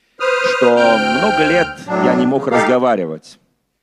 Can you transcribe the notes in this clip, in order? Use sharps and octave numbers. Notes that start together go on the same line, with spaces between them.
B4 C5 D#6 F6
D2 C4 G5 F6 G6
A2 F#3 D4
C#3
D#4 G4 A4 F5